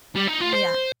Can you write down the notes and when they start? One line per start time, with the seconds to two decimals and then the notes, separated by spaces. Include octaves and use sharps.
0.16 G3
0.28 D#4
0.41 F4
0.53 C5